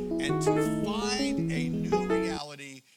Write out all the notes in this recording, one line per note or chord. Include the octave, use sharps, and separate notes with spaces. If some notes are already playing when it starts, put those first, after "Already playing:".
Already playing: F#3 B3 G#4
E4
D#3 F#4
D#4 G#4
A4
A3
G#3
G#4
C#4
E3
B3
G#3
F#3 G#4
E4 A4